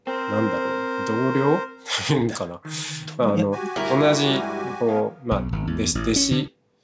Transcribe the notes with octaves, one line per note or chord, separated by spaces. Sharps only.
C4 A#4 C5
D#3
F#4 G4 G#5
D2 G2 G3 E4 A#4
G2 G3 G#3
B3 A#4 F5
B1
G#1
E2
A1
C#4
D3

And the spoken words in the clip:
なんだろう同僚？というんかな、まあ、あの同じこう、まあ、弟子弟子、